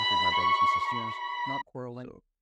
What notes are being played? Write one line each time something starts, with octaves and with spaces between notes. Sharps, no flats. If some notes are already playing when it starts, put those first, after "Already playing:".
Already playing: B5
C#6
B5